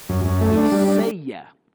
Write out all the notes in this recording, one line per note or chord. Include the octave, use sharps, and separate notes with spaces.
F#2
F#2
A3
D4
G3
D4